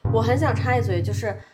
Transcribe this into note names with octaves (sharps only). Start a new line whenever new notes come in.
G2 A#2 C#3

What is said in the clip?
我很想插一嘴，就是